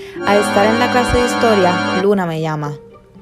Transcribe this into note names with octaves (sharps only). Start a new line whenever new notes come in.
G#2 B3 D4 C#5 G5 F6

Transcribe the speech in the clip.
Al estar en la clase de historia, Luna me llama.